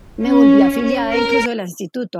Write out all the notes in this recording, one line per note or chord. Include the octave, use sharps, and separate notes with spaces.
C#4
A#4